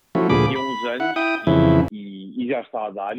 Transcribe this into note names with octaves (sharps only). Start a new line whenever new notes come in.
F3 F#3 A3 C#4 E4
D2 A#2 F3 G#4 B5 D6
B5
E4 F#5
E4 G5 D#6
F2 C#3 E3 E4